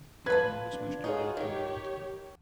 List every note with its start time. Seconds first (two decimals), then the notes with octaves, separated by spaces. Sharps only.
0.26 F4 B4 A5 B5 G#6
0.72 D4
1.04 D#4 F4 F#4 G#4 C#5
1.37 D#3 G4 C#5